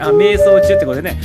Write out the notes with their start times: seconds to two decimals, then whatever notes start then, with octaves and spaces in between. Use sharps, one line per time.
0.05 G#4
0.38 D5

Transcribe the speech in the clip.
あ、瞑想中ってことでね。